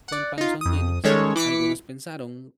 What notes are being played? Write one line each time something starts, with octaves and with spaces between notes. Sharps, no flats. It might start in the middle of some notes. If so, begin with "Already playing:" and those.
D5 F#5
D#4 F4
F2 D#6
D#3 G3 G#3 C#4 A4 C#5
E3 D6 B6 C#7